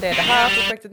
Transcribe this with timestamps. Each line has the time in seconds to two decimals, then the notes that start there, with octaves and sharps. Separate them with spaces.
0.12 C3
0.21 D#3
0.32 A3
0.43 G3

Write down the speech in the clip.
det är det här projektet